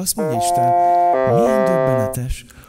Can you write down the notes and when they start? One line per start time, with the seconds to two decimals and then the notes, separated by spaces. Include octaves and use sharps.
0.18 D#3
0.34 F3
1.14 C3
1.30 A#2
1.46 C3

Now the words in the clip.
Azt mondja Isten, milyen döbbenetes,